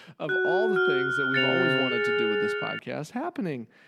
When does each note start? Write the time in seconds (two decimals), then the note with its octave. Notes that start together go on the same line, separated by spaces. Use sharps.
0.29 F#4 F#6
0.76 F6
1.34 C3 A6 C#7 F7
1.91 G#4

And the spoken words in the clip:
of all the things that we've always wanted to do with this podcast happening